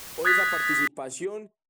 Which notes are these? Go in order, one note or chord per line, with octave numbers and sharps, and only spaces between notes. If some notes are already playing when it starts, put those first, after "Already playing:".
D#6 F#6 G#6 A6 B6